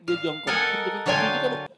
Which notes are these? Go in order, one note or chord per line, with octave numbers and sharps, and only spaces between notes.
F5
A4 A#4 D#5 F#5 G#5
D3 F#3 F4 F5 G5 G#5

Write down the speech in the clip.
dia jongkok. Kan jongkok posisi kan